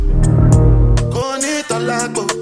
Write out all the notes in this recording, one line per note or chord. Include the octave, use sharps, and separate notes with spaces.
A#1 D#2 A#2 D#3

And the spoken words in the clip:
Ní tọ́lágbó,